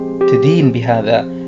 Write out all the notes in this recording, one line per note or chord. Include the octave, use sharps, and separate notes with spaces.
G4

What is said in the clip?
تدين بهذا